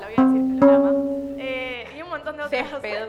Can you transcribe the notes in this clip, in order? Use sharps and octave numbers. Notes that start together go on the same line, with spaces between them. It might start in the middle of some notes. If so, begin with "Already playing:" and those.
C4
C#4